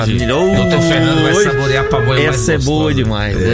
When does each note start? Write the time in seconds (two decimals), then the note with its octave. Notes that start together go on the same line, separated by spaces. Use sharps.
0.20 E5
0.31 D5
0.41 E5
1.16 G#4
1.86 A4
1.98 G#4
2.11 F#4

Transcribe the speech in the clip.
família. O doutor Oh, Fernando vai hoje- saborear a pamonha mais Essa é boa demais, É,